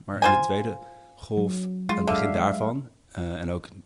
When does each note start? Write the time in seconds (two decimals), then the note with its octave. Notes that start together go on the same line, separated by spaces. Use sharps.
0.22 F4 C5 G#5
1.37 F#3
1.89 G#3 F4
2.07 D3 E5 F5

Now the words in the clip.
Maar in de tweede golf, het begin daarvan eh, en ook